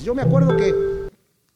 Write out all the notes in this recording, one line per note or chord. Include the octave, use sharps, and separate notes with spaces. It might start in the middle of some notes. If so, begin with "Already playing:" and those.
C3 E3
G4 A4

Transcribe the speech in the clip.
Yo me acuerdo que